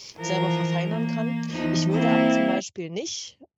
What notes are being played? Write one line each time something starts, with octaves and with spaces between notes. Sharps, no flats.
E3 F3 A#4
A#3
E2 F3 D#4
A#3 C4 E4